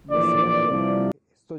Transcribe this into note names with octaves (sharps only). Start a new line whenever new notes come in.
A#1 A2 E3 D5
C2 C3 F3